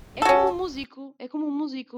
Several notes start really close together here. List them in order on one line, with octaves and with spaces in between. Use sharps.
A4 F#4 C#4